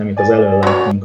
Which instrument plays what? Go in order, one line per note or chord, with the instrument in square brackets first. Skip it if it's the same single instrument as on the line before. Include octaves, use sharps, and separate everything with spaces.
[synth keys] D5 G#5 A6
[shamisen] F#3 C#5